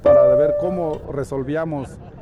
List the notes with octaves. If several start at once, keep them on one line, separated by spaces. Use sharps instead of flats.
D5